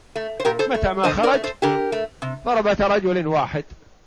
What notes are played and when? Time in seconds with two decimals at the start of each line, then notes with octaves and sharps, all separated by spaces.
0.16 A3
0.40 C5
0.45 A#2 G4 A#4
0.59 A4 C5
0.74 A3
1.03 D3 C5 D#5
1.23 A#4 D5
1.34 A3
1.43 A4 C5
1.62 D3 G4 A#4
1.92 A3
2.22 C3